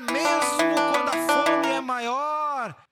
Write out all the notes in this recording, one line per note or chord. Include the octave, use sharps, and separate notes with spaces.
E3
D4
B3
E3
D4
B3
E3
D4
E3
A#4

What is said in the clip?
mesmo quando a fome é maior.